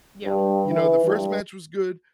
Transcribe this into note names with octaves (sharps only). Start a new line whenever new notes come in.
G2
E3
G2